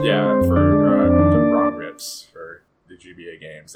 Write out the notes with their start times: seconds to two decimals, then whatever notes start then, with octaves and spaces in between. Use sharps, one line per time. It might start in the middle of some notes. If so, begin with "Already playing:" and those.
Already playing: D3 C5
0.10 G#3
0.26 C4
0.41 F2
0.56 D3 D4 D5
0.72 G#3
0.88 C4
1.04 F2
1.19 D#3
1.34 A#3